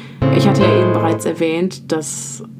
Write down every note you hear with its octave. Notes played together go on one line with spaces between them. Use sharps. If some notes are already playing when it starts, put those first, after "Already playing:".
A2 C#3 C4
A2 G#3 E4 C5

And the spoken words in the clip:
Ich hatte ja eben bereits erwähnt, dass